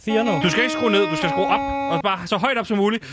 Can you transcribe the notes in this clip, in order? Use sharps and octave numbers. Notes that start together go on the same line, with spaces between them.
C#4
C#4
D#4
C#4